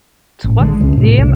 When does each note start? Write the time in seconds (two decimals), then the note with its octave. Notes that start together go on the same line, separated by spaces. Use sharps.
0.44 A1
0.59 D3 G#3
0.81 C#2 C#4
0.97 E1 A2 C3 A3
1.18 C2